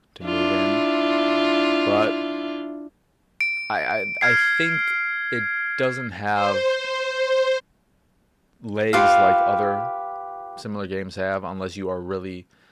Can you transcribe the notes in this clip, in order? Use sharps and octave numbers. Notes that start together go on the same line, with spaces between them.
D4 E4 F4
D7
F6 G#6 C7
C5
F4 G4 B4 F5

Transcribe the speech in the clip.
to move in. But I I, I think it doesn't have legs like other similar games have unless you are really